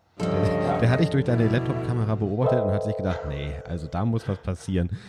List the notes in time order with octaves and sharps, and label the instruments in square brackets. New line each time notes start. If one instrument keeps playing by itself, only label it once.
[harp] D2 F3 F6 [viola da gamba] G2 C#3 [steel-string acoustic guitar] G3 A4 [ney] D#5
[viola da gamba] B2 [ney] E4 [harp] D6 A6
[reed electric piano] A4 B4 C5 D#5 E5 G5